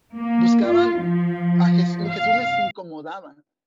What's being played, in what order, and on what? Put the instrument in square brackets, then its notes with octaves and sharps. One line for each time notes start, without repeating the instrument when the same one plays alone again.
[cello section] A#3
F4
F3
F5